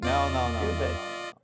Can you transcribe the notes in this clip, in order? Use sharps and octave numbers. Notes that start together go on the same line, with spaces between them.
E2 F4 D5 D#5